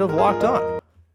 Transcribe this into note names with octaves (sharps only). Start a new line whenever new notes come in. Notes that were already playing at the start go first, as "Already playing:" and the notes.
Already playing: G#2
G#3 A#4
G#4
G#3 F4 A#4
F2 A#4 D#5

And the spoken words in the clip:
of Locked On.